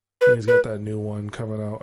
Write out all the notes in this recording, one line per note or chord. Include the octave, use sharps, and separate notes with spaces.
B4
B4